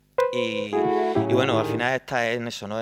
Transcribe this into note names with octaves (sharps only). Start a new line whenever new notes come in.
B4 C5
A3 E4 F#4 G#4
A2 C#3 F#3 E4 G4
D3 D#3 G#4